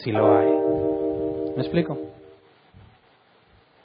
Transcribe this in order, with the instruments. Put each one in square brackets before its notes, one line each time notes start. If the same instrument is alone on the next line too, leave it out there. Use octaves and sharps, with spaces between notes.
[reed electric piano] D#4 G4 A#4 D5 E5 G5